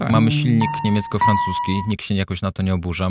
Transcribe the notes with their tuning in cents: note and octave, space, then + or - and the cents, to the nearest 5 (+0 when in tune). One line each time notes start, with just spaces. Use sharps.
D3 +15
A#5 -25
B5 -30